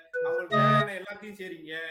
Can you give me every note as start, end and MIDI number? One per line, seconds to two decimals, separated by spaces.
0.15 0.38 71
0.52 0.79 49
0.52 0.79 57
0.52 0.79 75
0.52 0.79 87